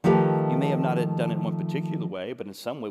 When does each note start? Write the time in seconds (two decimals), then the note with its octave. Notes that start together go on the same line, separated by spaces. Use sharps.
0.04 D#3 F3 A3 G4 B4